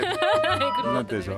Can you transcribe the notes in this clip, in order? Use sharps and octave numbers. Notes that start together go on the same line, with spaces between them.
D#5
E6
B5
D5